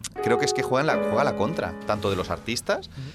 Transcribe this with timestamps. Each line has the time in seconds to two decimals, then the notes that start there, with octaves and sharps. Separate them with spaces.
0.16 F#4 G#4
0.89 G#3 C#4 G#4 B4 D5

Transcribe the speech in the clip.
creo que es que juegan la, juega la contra, tanto de los artistas